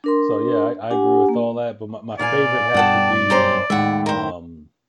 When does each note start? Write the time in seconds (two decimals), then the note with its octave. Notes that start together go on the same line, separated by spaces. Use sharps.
0.04 D4 A#4 C6
0.90 D4 G4 F#5 G#5
1.29 A#3
2.19 A#2 D5 F5 G#5
2.74 G2 B2 A4 F#5 G5 A5 D#6
3.30 F#2 G4 C5 A#5 C6
3.70 D#2 A2 G#3 E5 F#5
4.06 A#4 C5